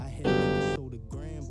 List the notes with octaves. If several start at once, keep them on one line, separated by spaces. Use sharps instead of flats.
G1 F#2 D3 F#3 B3 G4